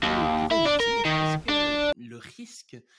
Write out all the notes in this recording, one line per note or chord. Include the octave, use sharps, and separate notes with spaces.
D#2
E4
D4
A#4
D#3
D4